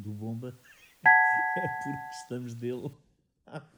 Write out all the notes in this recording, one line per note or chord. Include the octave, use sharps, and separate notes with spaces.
F#5 A5 G#6 B6